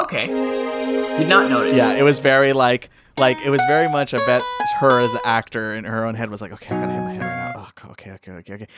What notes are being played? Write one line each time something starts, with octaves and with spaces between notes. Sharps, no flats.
C4 G#4 A#4 C5 D#5
D#4
F#5
C#5
B4
G#5
B4
B2 F#3 D#4 G#5
B2 C#5 F5